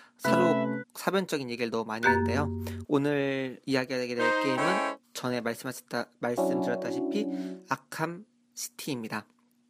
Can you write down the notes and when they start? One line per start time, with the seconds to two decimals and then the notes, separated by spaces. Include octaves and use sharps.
0.24 C3 A3 C#4 B4 E5
2.03 F#2 A#3 G4 F#6
4.20 D#4 C5
4.57 G#3 C#4 E4 A4 C5 G5
6.37 F#3 C#4 D4 E4 F#4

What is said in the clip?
사족 사변적인 얘기를 너무 많이 했는데요. 오늘 이야기하게 될 게임은 전에 말씀하셨다 말씀드렸다시피 아캄 시티입니다.